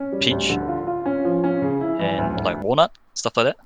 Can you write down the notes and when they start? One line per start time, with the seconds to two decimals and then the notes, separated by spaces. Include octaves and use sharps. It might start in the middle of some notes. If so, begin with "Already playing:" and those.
Already playing: C#4
0.12 G3
0.31 D2
0.49 D3
0.68 F4
0.87 F4
1.06 C#4
1.25 F3
1.44 C#4
1.62 C#3
1.81 E4
1.99 E3
2.18 D2
2.37 D2